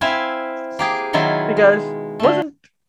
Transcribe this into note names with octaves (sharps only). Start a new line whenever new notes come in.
C4 E4 E5 F5 G#5
A#3 G4 G#4
B2 D#3 F#3 E4 F4 G#5
G#3
D3 A3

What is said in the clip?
Because wasn't